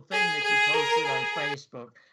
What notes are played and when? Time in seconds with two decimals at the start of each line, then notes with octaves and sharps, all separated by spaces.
0.12 G#4
0.44 G#4
0.74 A#4
1.06 G#4